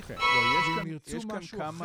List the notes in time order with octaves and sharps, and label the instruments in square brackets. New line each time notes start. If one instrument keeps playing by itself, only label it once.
[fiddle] B4 C#6 [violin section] B5 E6